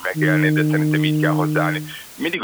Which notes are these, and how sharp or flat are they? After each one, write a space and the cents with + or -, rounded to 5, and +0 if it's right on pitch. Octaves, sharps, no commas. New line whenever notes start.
D#3 -30